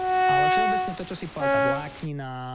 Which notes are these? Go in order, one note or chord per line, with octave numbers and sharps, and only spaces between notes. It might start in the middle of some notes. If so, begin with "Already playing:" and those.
Already playing: F#4
C#4